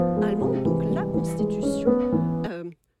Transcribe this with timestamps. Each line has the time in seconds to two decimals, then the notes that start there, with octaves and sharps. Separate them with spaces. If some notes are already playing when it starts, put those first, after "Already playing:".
Already playing: F3 B3
0.17 G#3
0.41 C3
0.65 E3
0.89 G3
1.14 E3
1.39 G#3
1.63 C#4
1.87 B3
2.12 E3